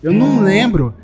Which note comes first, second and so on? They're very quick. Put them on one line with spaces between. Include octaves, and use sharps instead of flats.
D#3 F3 D#4 G#3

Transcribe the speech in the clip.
Eu não lembro.